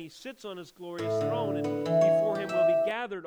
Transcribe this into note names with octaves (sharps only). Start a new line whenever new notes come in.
A2
D3
B3
E3
C#5
G4
E5